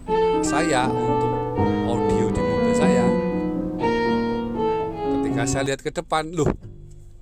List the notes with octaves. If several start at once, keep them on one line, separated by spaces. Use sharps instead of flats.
F3 A4
D#4
G4
C4
B2 A4
D4
B3
G#2 A#4
B3
A4
G3
E2 B4
A#3
F#3
F3
D#4
C4
A#2 A#4
A#2
B3
E3 A4
E4
G#4
C#4
C3 F#4